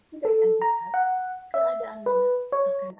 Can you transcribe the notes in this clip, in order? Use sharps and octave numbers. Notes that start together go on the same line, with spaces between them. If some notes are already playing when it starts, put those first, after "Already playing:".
A4
A#5
F#5
E5
B4
C#5